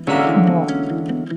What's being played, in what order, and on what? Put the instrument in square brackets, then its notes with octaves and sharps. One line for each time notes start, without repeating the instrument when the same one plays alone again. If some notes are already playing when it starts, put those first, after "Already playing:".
[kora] D3 A#3 [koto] F#3 G#3 E5